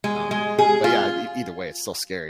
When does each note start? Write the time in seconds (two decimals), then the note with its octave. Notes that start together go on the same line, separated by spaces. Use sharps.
0.04 G#3
0.31 G#3
0.59 G#4
0.84 F4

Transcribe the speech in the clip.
Um, but yeah, either way, it's still scary.